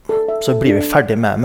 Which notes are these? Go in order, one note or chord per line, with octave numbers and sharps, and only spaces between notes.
A4
E5
A4
D4